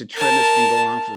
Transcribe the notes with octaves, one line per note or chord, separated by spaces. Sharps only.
A#4 A5